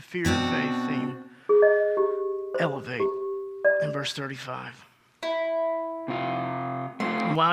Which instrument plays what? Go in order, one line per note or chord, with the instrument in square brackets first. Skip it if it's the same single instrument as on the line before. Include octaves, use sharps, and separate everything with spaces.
[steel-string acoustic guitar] B2 C4 D4 F#4
[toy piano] G#4
D#5
G4
C5
G4
D5
[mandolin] E4
[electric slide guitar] C3 F4
[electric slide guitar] A3 C4 F4 [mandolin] C6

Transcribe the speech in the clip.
fear and faith theme elevate in verse 35. And while